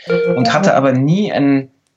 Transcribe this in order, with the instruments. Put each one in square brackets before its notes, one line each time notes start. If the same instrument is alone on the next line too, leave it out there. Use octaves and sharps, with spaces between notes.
[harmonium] F3 [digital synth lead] A#4
[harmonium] F3
A#3
G3